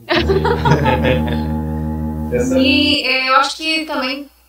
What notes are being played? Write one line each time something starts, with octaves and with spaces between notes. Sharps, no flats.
D#2
F2